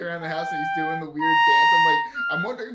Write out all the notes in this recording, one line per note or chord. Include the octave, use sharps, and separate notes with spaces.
G5
A#5
F6